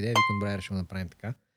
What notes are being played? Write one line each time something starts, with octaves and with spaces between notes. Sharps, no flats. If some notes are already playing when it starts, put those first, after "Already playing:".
C6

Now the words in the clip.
идеи, викам, добре, ще го направим така,